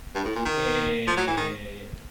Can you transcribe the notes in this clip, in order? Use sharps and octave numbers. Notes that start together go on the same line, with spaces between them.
G2
A2
A#2
D#3
F3
F#3
E3
D#3